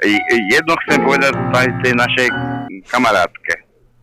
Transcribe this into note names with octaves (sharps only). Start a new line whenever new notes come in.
F#5
F3 A#3 G#4 A4
A#1 C3
E1 C#4 F#6